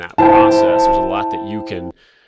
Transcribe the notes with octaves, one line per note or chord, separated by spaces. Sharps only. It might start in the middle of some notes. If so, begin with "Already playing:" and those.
E4 C5 G5 A5